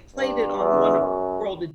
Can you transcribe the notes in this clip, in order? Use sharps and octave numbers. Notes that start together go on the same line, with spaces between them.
G2
E2
F#2